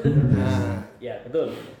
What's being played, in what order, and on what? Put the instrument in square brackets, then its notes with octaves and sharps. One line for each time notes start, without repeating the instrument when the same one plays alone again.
[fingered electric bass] C#3
D3
B2
G2